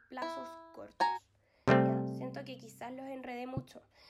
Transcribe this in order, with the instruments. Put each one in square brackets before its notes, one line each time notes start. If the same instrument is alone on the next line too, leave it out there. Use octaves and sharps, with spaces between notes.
[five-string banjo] E4
F#4 G#5 A#5
[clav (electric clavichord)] C3 G3 A3 C4